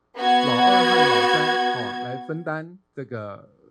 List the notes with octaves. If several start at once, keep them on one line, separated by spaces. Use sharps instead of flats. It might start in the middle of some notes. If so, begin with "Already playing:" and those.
B3 F#4 G#6